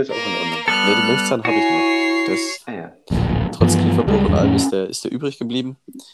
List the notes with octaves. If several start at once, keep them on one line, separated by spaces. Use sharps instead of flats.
A#3 A#4
G3 B3 A4 F6 F#6
E4 F#4 C#5 G#5 C7
D1 A#1
G2 E3 F3 B3
C#2 G3 G#3
D#1 E2 G2 G#3
F2 A2 A#3 C#4